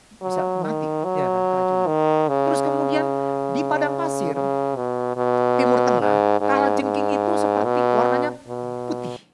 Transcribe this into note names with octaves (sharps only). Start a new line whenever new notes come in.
F#3
D#3
F#3
D#3
C#3
C#3
B2
B2
G#2
G#2
G#2
B2
B2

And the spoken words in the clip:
bisa mati ya kan keracunan. Terus kemudian di padang pasir timur tengah, kala jengking itu seperti warnanya putih,